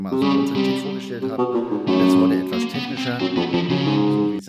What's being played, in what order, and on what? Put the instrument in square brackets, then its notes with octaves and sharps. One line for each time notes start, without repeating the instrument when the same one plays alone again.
[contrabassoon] C3
[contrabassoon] C#3 [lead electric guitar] G3
[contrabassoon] C3 [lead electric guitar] G3
[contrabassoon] C3
B2
A#2
G#2
[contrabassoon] F#2 [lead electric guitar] A3
[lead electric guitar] A#3
B3
C4
[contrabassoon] F#2 [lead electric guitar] C4
[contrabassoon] F2 [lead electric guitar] B3
[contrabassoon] F2 [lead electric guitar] F3
[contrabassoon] F#2 [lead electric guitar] C#3
[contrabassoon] G#2